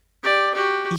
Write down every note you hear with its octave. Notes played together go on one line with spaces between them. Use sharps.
G4 D5
F#4 G4